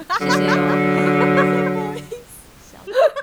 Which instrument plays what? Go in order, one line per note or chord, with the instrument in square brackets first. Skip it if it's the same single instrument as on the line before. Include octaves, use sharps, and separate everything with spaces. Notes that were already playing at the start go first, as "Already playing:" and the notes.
[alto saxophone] D3 [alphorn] F#3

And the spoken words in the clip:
谢谢哦，笑。